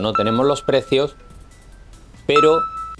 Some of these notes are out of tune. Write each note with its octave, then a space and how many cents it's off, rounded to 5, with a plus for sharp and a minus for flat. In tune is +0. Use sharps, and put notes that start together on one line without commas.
E6 +20
E6 -10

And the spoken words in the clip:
no tenemos los precios, pero